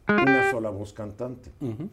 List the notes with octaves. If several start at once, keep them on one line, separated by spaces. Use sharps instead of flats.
G#3
F4
G4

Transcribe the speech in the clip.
una sola voz cantante.